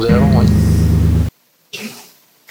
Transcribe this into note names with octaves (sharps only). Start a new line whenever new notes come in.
D#2 G#2 E3 G#3